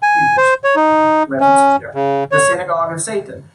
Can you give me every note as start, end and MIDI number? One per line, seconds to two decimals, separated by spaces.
0.03 0.37 80
0.38 0.54 72
0.64 0.75 73
0.76 1.23 63
1.41 1.76 61
1.95 2.24 49
2.32 2.53 73